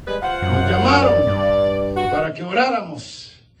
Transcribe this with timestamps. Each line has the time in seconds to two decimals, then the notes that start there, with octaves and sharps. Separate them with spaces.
0.07 G3 G#3 B4
0.23 F4 C5 F#5
0.42 F#2
1.02 D5
1.27 G2
1.96 F#4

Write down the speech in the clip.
Nos llamaron para que oráramos.